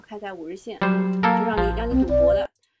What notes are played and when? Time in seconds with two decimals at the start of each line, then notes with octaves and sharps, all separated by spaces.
0.82 F#3 G3 C5
1.23 A#3 A4 A#4
1.58 A1 F3
1.91 C2 C4
2.09 B1 D5